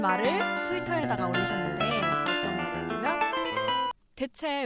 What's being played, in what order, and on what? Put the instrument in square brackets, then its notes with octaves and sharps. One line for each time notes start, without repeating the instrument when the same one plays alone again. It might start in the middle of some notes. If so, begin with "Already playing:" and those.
Already playing: [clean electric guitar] D4
B3
G3
D4 F4 F5
D4
B2
B2
B2
B2
D3 F4 F5
D3
D2
D2 E5
D5
D2
E4 E5
D3
D4 F4 F5
E2
D4
E2
A3
D4
E4 A4 A5
E4 C5 C6
B4 B5
A2 C5 C6
C4 B4 B5